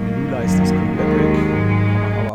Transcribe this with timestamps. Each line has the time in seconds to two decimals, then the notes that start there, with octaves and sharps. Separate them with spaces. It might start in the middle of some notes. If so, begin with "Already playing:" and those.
Already playing: G#2 F#3 A#3
0.39 F#2 D#3 F#3
0.95 D#2 D#3 F#3 G#3
1.51 G#2 F#3